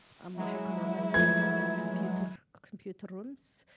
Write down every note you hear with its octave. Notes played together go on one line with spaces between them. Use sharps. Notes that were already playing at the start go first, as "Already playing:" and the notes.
F#3 G#3 E4
F3 A3 B4 G#6